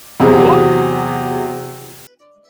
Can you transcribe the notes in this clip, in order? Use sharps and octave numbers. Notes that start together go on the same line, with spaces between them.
E2 C3 F#3 F#4 G#4